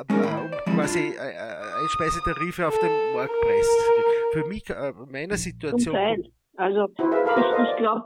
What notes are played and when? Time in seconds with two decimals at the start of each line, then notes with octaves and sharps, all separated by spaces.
0.10 G#3 C#4 D#4 A#4
0.22 D#2 A2 G5 B5
0.37 C5
0.52 D5
0.66 F3 G3 G#3 C4 E4
0.82 D4 E4 F4
1.65 D#6
2.69 A4
3.27 A#4
5.31 A#1
6.99 E4 F#4 C5
7.11 G#4 B4 E5 F5
7.25 A4 A#4 F5 B5 D6
7.36 F#4 B4 C5 E5 A#5 D6
7.50 A4 A#4 C5 D#5 F5
7.67 D5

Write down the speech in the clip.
äh, um quasi äh, äh, Einspeisetarife auf dem Marktpreis. Für mich, äh, meiner Situation. Also ich, ich glaube,